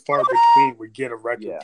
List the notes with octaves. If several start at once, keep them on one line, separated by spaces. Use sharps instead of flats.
D6
D#5
D6
C5
A#5